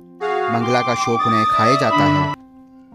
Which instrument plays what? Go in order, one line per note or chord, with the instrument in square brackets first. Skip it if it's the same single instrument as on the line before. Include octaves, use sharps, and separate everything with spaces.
[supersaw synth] F#4 G#4 F5
[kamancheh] G5 [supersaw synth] C6 [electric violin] D6
[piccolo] D#6 [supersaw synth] A6
[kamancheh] D5 E5
[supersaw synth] D3 D4 [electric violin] B5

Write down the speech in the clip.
मंगला का शोक उन्हें खाए जाता है।